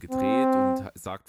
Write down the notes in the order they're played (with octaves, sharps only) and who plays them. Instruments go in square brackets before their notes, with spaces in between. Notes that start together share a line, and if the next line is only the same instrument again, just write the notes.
[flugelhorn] C4